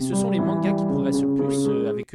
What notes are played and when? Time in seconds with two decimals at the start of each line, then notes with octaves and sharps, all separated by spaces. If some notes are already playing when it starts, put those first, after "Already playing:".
Already playing: C3
0.13 G3
0.39 E3
0.64 G3
0.89 C#3
1.14 C#3
1.39 C#3
1.65 G#3